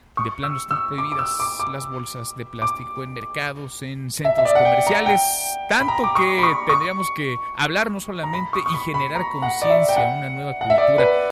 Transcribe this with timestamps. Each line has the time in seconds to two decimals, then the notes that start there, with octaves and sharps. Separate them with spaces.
0.17 C#6
0.43 E6
0.71 E6
0.98 D6
1.12 D6
1.19 E6
1.40 D6
1.59 D6
2.62 D6
4.25 E5
4.38 E5
4.45 D5
4.55 F#5
4.65 G5
4.87 A#5
5.06 G5
5.80 B5
5.88 A#5
6.04 D6
6.15 C#6
6.38 B5
6.43 C#6
6.69 C#6
8.23 A#5
8.33 B5
8.53 C#6
8.66 C#6
8.74 B5
8.94 B5
9.15 A#5
9.42 F#5
9.62 D5
9.70 E5
9.89 G5
9.96 F#5
10.61 F#5
10.70 E5
10.78 D5
10.98 B4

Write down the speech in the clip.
de plano están prohibidas las bolsas de plástico en mercados, en centros comerciales, tanto que tendríamos que hablar no solamente y generar conciencia, una nueva cultura